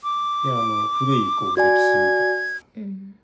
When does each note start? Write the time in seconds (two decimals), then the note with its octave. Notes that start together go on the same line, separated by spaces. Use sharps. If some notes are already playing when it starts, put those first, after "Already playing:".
0.04 D6
1.57 F#4 D5 G#5 G#6